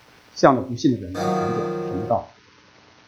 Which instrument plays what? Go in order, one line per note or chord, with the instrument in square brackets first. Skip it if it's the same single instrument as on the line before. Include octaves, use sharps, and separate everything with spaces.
[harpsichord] D#3 F3 F#3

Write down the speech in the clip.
向着不信的人来传讲神的道，